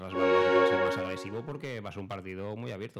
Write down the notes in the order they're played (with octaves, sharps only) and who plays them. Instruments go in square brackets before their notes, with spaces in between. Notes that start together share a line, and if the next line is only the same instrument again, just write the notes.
[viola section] C#4 F#4 A#4 C#5